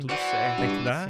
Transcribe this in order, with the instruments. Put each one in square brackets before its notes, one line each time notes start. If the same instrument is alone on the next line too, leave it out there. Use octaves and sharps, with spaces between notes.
[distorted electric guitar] E3 [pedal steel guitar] F#4 [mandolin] C5 D5 F#5
[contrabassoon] G2 [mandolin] D#5